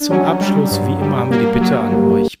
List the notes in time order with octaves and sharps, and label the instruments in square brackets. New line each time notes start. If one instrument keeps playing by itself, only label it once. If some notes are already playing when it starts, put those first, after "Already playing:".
Already playing: [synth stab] D4
[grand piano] F#3 [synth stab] C#4
[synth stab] G3
G2
G3
A#3
F#3
[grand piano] A#3
[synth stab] G1 [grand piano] G3